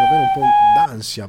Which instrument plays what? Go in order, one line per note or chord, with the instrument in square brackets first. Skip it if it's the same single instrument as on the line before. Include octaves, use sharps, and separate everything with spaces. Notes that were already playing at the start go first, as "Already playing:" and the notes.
Already playing: [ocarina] G5
G#5